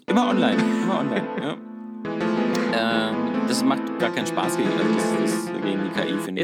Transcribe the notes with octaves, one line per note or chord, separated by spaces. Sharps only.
B3 D4
B3
A3 C4
F3 A3
E3 G#3
F3 A3
G#3 B3
F3 A3
F3 A3
E3 G#3
G#3 B3
A3 C4
F3
E3
F3
E3 G#3
F3 A3
F3 A3
E3 G#3
F3
F3
E3 G#3
F3
E3 G#3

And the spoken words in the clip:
Immer online, immer online, ja. Ähm, das macht gar keinen Spaß gegen, also das, das gegen die KI, finde ich.